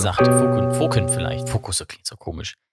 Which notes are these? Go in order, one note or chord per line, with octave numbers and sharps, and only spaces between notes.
B2 G4 C#5 G5 D#6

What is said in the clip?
sagt, Foken, Foken vielleicht, Fokusse klingt so komisch.